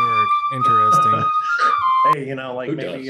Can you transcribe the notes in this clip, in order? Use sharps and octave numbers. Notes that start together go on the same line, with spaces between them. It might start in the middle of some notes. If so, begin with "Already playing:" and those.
Already playing: D6
D#6
F6
D#6
D6
C6